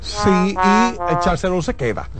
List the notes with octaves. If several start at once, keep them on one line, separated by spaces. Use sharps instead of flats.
G#3
F#3
F3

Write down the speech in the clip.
Sí, y eh, Charles Herol se queda.